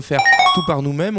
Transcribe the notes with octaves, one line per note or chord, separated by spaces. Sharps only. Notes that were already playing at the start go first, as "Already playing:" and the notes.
G5
A#6
G5
F#5
C#6